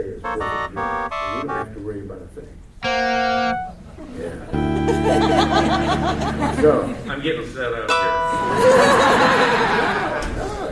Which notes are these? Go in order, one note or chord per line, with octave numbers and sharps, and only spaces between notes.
A#3 A4 C5 C#5
F#4 A4 D5 D#5 A#5
A#3 B3 G4 C#5
D5 E5 A5 C6 C#6 D#6
C#4 F#4 G4
A#3 C5 F#5
D2 E4 G5
B4 E5 D6